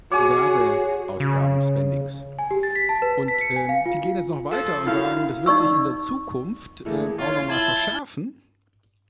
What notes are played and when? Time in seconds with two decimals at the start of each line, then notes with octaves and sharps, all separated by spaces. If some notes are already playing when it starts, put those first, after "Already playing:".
0.12 F#4 G#4 C#5 G#5 D6
1.20 C#3
2.39 G#5
2.51 G4
2.63 A6
2.75 B6
2.89 A5
3.02 B4
3.28 B6
3.41 C#7
3.56 G#5
3.69 F5
3.86 F4
4.52 F3 F4 A4
4.87 F#2 E4 F5
5.46 D#4 D5 C#6 E6
6.85 E3 A3 A#3 G#4
7.19 F4 C#5
7.50 E4 A5 G#6 F#7 G7